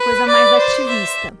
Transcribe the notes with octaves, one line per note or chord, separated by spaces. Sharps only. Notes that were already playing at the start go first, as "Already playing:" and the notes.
Already playing: B4
D5
C5
E5